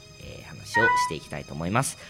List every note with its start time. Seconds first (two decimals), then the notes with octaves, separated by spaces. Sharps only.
0.75 A#5
0.81 B4
0.87 B5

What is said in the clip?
えー話をしていきたいと思います。